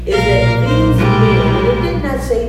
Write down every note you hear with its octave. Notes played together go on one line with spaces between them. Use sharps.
B1 A#2 A#4 F5
C5
G3 G#3